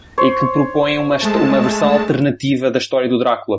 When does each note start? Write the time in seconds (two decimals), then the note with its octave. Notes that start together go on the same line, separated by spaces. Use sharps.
0.18 C5 C#5
1.22 G#3 A3 A5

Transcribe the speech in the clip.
e que propõem uma, uma versão alternativa da história do Drácula.